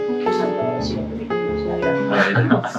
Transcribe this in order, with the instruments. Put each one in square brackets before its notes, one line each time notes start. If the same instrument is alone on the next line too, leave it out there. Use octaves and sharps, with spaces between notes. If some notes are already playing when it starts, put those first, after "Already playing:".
Already playing: [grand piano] D4 [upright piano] G#4
[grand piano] B3
[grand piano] F#3 [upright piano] A4
[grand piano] D4
B2
D2
D2
A#3
[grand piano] F3 [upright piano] G#4
[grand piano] D2
F3
[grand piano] C#3 [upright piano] B4
[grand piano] G#3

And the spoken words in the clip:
ちゃんとお仕事できました。ありがとうございます。